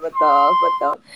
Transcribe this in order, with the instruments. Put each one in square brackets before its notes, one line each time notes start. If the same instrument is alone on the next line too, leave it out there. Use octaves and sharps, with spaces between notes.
[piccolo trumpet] C6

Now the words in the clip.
betul betul.